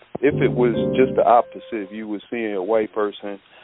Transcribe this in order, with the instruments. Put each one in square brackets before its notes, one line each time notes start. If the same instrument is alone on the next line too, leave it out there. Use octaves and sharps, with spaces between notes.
[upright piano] D2 D3 G#3 C4
D2 C3 G3 A#3 D4 C5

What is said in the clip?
if it was just the opposite, if you were seeing a white person